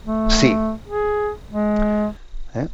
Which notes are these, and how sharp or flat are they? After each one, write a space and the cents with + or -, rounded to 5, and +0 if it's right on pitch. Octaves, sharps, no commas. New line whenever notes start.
A3 -5
G#4 +10
G#3 +20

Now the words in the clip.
Sí. ¿Eh?